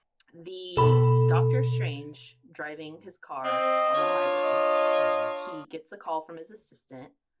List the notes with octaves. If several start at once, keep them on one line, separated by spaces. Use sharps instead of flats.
B2 A4 B5
C4 D#5
D4 F4 C#5
D#5